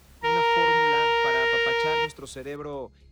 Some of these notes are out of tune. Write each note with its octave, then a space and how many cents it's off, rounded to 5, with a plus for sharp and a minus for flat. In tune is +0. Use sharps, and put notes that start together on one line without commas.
A#4 +0